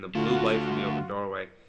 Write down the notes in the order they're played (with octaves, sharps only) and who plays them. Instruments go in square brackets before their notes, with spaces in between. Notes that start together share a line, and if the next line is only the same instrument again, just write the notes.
[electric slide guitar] D3 A3 [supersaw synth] F4 F#4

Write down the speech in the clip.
the blue light from the open doorway,